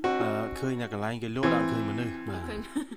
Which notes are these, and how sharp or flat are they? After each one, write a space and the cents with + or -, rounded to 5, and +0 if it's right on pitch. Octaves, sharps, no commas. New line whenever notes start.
C4 +35 D#4 -35 F#4 +0
E3 +10 C4 +0 G5 +0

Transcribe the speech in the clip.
អឺឃើញតែកន្លែងគេលក់ដល់ឃើញមនុស្សបាទឃើញ